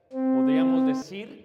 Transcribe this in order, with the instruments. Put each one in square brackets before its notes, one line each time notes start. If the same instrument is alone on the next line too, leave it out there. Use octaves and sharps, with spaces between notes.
[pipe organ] C4